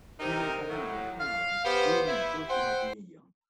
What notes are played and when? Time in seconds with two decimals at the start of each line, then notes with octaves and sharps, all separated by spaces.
0.20 C3 D#4 A#4
0.69 A2 F#3
1.20 F5
1.65 B3 G4 C5
2.07 E4
2.49 C5 F#5 G5